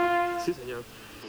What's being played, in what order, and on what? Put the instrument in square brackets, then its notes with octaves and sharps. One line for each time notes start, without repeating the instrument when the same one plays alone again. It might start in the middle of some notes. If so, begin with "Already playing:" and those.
Already playing: [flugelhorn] F4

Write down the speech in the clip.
Sí, señor.